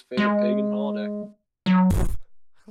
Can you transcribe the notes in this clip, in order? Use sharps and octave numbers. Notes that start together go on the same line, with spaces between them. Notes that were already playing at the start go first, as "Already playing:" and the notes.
G#3
F#3